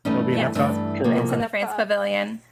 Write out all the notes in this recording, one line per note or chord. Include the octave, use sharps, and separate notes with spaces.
G2 E3 A3 C#4 D#4
G2 E3 A3 C4 D4
C3 F3 A#3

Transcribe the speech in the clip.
It'll be in Yes. Epcot. correct. It's in the France Pavilion.